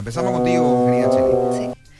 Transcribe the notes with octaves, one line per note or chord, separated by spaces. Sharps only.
B2
C3
B2